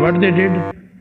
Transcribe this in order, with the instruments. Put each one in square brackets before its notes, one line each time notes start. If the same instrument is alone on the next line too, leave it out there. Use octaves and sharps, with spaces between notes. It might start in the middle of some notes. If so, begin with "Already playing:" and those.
Already playing: [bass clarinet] G2 [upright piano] F4